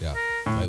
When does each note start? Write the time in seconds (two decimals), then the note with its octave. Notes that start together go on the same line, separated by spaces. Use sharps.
0.15 A#4
0.46 A2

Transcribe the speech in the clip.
Ja, 3